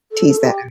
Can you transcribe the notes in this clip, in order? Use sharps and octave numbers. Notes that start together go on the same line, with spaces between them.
A4
A4
A4
G4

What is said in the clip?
tease that? Out?